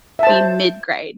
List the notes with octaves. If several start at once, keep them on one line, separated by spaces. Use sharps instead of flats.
C5 E5 A5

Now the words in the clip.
be mid grade.